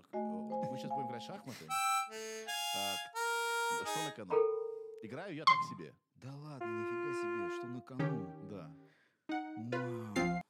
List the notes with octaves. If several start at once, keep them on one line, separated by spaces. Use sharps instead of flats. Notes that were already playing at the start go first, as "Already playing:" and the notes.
A3 F#4 D#5 G#5
C5 G#5
F5 G#5
G5 E6
A3
F5 G#5
A#4
D#4 G#4
A4 A#4 G5 A#5 B5
C6
F4
D#3 C#4 G4
D#4 F#5
F4 B4
A#1 F3 C4 F4 F5 C7